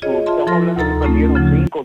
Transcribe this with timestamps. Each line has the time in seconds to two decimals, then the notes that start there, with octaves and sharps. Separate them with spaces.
0.02 F4 G#4 C#5 D#5
0.26 F4 G#4 E5 A5 C6
0.47 F3 A4 C6 F6 A#6
0.76 D2 C3 D#4 A4 A#5 A6
1.02 A3 C4 C#4 D#4 F4 A4
1.35 C#3 F3 F#5